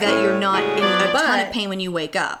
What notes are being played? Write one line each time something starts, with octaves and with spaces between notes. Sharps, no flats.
A2 A3 C#4
A2 C#3 G3 G#3 F#4 G#4
F3 F#3 B3 D5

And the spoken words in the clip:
that you're not in a ton of pain when you wake up.